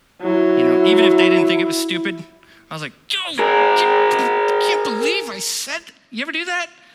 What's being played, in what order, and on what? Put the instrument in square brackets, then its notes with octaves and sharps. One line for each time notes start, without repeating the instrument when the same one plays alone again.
[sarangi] F#3 [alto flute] E4
[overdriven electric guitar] G#4 A#4